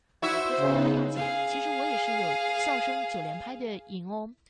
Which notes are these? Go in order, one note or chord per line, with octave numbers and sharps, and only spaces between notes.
E4 F#4 C5 E5
C#3 B3 D#4 B4
G#4 F5